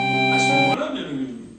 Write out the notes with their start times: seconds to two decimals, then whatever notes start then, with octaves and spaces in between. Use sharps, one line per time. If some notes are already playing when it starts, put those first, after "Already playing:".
Already playing: C3 G3 C#4 G5
0.13 C3
0.50 C#4